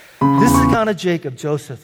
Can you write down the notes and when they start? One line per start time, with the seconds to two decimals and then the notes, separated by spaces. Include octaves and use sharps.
0.21 C#3 B5
0.38 B5
0.45 E2
0.54 C#6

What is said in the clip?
This is the account of Jacob, Joseph.